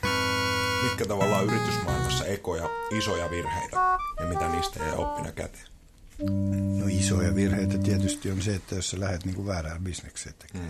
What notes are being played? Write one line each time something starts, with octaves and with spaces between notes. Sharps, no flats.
F2 G#2 B4 C#6 F6
A#2 F3 G3 E5
G#4
C2 B2 F#4
A#4
C5
A#5
F#4
D6
D#5
G4
A#4
D4
G2 G3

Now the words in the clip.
Mitkä tavallaan yritysmaailmassa ekoja, isoja virheitä ja mitä niistä ei oppina käteen? No isoja virheitä tietysti on se, että jos sä lähdet niin kuin väärään bisnekseen tekemään.